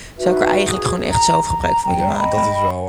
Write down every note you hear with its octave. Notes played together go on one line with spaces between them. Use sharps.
D#4 F#4 B4 E5
G#4
A#5
G5
D#5 G5 B5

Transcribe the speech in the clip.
zou ik er eigenlijk gewoon echt zelf gebruik van willen ja, maken. dat is wel...